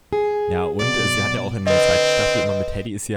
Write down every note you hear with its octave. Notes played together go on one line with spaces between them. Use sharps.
G#4
B2 F#3 D5
D3 C4 B4 D#5